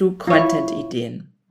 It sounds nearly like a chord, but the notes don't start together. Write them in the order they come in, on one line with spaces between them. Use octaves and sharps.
F4 C#5 E4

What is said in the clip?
du Content-Ideen?